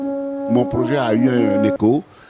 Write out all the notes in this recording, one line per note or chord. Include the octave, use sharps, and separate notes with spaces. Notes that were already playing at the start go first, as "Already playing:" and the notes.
Already playing: C#4
E4
D#4
C#4
B3
C#4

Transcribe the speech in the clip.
mon projet a eu un écho.